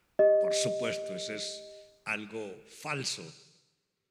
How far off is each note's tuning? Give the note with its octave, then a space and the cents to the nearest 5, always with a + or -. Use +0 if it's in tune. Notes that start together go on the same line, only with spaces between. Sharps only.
G4 +15 D#5 +0